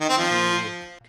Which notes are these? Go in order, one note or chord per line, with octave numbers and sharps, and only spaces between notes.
D#3
C4
F3